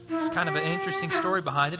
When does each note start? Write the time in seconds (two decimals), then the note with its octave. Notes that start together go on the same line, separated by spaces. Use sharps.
0.08 E4
0.20 D#4
0.24 E4
0.39 G4
1.08 G4
1.14 E4